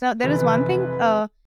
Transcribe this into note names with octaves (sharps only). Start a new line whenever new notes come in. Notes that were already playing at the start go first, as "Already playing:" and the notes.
F1 E3 B4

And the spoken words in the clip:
Now, there is one thing uh,